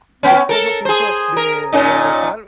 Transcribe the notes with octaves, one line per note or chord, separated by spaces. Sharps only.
B3 C#4
A4 A#4
G#4 C5
A#4
A#2 C#4 D#4